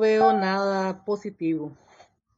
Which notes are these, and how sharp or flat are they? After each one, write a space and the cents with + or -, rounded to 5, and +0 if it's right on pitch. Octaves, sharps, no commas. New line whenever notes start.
G5 -30